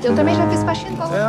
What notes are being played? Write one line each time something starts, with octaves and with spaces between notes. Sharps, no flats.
G2
G2
G#2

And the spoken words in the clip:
Eu também já fiz faxina, qual é